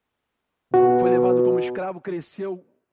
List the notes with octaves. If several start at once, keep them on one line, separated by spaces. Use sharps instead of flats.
B2 F#4